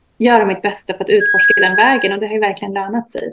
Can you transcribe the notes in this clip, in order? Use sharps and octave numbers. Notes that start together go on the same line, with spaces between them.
G#6